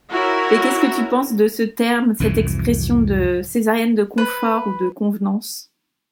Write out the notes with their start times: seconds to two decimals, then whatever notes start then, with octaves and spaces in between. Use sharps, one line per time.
0.10 E4 F#4 A#4 C#5
2.20 C2 F2 G#2 E3
4.18 B4